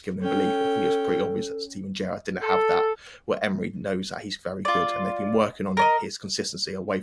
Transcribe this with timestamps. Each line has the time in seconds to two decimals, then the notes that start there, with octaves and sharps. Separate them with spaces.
0.21 C#4 A4 G5
2.41 A4
4.65 F4 D5
5.77 A#4 D5 D#5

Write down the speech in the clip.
given him belief. I think it was pretty obvious that Steven Gerrard didn't have that, where Emery knows that he's very good, and they've been working on his consistency away